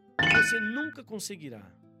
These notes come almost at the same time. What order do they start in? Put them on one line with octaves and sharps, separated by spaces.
A6 F#7 C#7 D#7 F#6